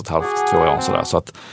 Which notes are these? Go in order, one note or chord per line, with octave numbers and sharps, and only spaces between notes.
F#4 G#4 F#5 G#5 A5 D6
C4